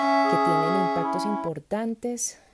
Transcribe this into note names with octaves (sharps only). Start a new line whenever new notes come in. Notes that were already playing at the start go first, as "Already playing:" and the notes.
Already playing: C#4 E5
G#4
C#4
E4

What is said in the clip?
que tienen impactos importantes